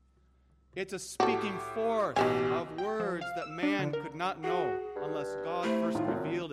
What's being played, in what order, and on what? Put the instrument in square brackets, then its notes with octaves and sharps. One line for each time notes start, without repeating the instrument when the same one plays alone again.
[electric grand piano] A2 G4 D6 [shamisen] F#4 A4
[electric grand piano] A1 B2 [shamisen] D#3 E5 G#5 [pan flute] G4
[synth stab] G5
F3
F5
E6
D4
D3
A#4
[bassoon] F#4 [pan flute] G#4
[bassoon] G2
[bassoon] C3 [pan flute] A3 [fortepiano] E4 C5
[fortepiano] A2 D#3 F4
[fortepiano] G#1 [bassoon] F#2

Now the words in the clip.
It's a speaking forth of words that man could not know unless God first revealed